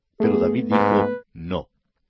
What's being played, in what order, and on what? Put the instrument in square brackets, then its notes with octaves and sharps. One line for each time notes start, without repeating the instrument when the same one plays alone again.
[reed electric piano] A3 B3 [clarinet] G#4
[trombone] G#2 [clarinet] B4